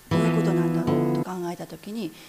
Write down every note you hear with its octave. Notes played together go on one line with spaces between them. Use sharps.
E3 F3 B3 E4
D3 F3 B3 E4